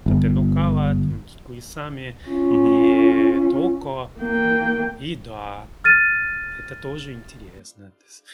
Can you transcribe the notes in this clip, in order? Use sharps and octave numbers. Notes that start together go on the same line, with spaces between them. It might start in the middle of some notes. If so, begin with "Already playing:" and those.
G1
C#4 F4
A#3 G5
F6 A6 D#7